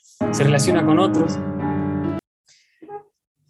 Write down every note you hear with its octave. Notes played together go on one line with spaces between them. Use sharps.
A#1 G#2 D#3 G#3
A#1 G#2 D#3 G#3
F#2 D3 G3
F#2 D3 G3
E4